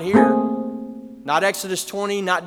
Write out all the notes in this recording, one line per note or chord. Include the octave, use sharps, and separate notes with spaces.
A3 A#3 C4 G#4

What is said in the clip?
here. Not Exodus 20, not